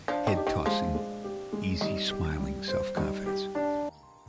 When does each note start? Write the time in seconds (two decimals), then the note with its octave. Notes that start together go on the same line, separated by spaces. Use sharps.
0.08 F3 D4
0.27 D#3
0.37 G4
0.47 D#3
0.66 F3 G#3
0.95 G#3
1.24 G4
1.52 G#3
1.81 D#3 G3
2.10 G4
2.39 G3
2.68 C5
2.97 D#3 G3
3.26 G4
3.55 D4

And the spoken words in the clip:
head-tossing, easy smiling self-confidence.